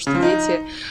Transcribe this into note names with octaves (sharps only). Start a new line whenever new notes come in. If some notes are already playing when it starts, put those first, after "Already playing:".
C#3
F3
D#4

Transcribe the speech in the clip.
что дети